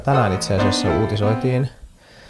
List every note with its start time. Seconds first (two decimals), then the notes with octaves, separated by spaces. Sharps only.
0.12 F#4 A4 C5 F#5 D#6 E6
0.33 A1
0.58 B3 D4 D#4 C5
0.85 E4 F4 G4 A4
1.23 B3 C4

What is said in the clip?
Tänään itse asiassa uutisoitiin,